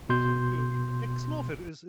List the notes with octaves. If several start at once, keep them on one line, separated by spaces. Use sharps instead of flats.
B2 C6 G6